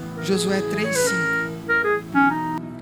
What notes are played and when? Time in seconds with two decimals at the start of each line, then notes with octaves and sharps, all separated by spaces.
0.17 A#4
0.31 G#4
0.84 C#5
0.96 B4
1.07 A#4
1.69 A#4
1.84 G#4
2.15 C#4
2.30 D#4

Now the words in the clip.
Josué 3:5.